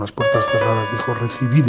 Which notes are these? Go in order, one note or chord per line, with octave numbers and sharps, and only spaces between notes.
C#5
D5
C#5
B4